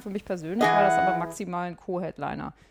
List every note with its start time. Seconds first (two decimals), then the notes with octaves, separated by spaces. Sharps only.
0.61 E3 G#4 D#5 F#5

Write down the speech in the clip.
Für mich persönlich war das aber maximal ein Co-Headliner.